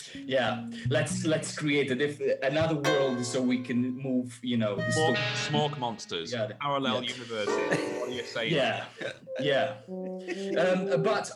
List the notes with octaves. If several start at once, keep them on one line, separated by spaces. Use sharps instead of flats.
C#4
A#3
B2
F#3
A3 F#4 C5
A#2 E3 F3 D#5
B2
D3 G#3
G#2 D4 F#4 G#4 A#4 B4
C5
F#3
G3
G4